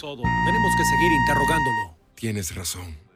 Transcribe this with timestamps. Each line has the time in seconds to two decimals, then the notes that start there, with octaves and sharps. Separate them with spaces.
0.24 A#1 B2 A#5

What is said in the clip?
Todo. Tenemos que seguir interrogándolo. Tienes razón.